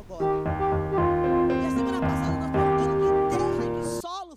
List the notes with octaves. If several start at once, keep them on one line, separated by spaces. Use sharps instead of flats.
D#3 G4
D#2
G4
D#2
G4
D#2 F4
C4
C4
A#3
D#2
D#2
D#2 G4
A#3
D#3
A#2
A#3
A#2